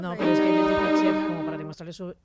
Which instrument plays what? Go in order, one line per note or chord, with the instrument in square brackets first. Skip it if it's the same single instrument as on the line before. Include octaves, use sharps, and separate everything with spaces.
[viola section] G3 D#4